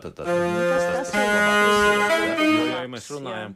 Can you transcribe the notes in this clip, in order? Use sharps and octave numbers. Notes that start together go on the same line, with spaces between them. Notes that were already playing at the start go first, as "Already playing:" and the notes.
F3
G#3
E4
D#4